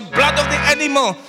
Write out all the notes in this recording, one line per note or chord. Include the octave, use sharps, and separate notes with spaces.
D2 C#3 F#3 C#5
B4